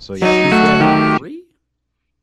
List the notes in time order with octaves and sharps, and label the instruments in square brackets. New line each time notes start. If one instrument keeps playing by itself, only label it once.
[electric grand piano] F#3 [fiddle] D#4
[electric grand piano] A3 [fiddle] F#4
[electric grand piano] D#3 [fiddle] G4